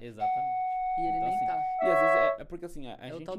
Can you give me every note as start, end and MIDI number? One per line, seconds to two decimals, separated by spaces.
0.20 2.20 78
1.81 2.32 73
1.81 2.32 76